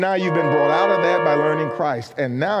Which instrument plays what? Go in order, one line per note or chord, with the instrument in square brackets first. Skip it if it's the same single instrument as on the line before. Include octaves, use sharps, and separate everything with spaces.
[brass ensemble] F4 A#4 C#5 D5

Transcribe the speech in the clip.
now you've been brought out of that by learning Christ. And now